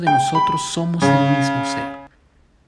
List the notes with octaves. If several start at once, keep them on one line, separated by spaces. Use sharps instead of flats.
G5
B5
C#3